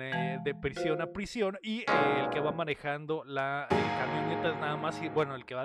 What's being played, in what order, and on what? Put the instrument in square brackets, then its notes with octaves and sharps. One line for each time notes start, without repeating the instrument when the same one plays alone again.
[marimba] E3 G#3 F5 A5
F4 F#4 B4 C5 F5
[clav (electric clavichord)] B1 A#2 G#3 C#4
[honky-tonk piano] A1 D#2 F#3 G#3 A#3 G#4